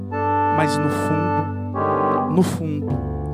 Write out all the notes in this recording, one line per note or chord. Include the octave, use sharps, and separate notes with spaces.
D4 A4 A5
D3 D#3 G#3 C#4 G4 C#5